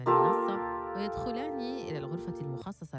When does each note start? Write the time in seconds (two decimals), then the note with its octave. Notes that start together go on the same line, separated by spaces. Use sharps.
0.06 A#3 F4 G4 A4